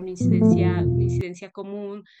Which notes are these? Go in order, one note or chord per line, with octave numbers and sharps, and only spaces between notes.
A2 F3 B3
A3
A3
G2 E3 F4
E2 B2